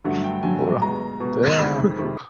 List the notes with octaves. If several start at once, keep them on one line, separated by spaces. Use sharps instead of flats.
G2 D3 F#3 A3 F#5
G5
G2 D3 F#3 A3 G#5
B2 G#3 A#5
B2 G#3
F2 C3 D#3 G#3 B5
C3 D#3 G#3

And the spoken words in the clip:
då då. Det,